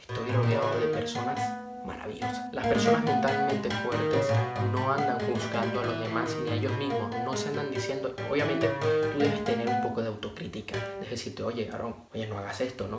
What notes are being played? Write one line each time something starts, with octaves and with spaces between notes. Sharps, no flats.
B2
A#2
D#3
C#3
E3
D#3
A#3
B3
B3
B3
A#3
G#3
A#3
B3
B3
G#3
G3
D#3
C#3
A#2
B2
G#2
G3
B3
G#3
E3
G3
G#3
G3
G3
E3
E3
D#3
G#2
B2
A#3
B3
G#3
G3
G3
G3
E3
C#3
D#3
G3
A#3
G#3
A#3
B3
G3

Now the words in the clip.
Estoy rodeado de personas maravillosas. Las personas mentalmente fuertes no andan juzgando a los demás ni a ellos mismos. No se andan diciendo, obviamente tú debes tener un poco de autocrítica. Debes decirte, oye, Aaron, oye, no hagas esto, ¿no?